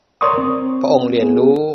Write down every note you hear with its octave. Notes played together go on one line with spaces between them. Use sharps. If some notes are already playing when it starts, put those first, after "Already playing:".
A#4 C#5 D5 C6 C#6 D#6
C4
B3 G#4